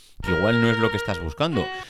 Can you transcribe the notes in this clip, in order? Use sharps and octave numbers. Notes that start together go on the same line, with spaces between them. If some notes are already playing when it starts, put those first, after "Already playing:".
A#4
F#4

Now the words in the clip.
igual no es lo que estás buscando.